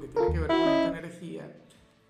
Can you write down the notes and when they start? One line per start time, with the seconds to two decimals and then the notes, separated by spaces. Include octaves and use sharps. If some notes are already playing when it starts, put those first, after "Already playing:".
0.16 F4 A4 A#4
0.28 D#2
0.49 E4 F#4 E5
0.66 C#4 D#5